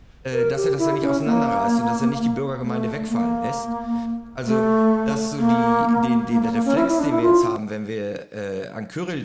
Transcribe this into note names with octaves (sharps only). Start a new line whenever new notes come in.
A#4
G4
E4
C#4
A#3
A3
A#3
A3
A#3
A#3
A#3
A#3
C#4
E4
E4
D4
E4
F4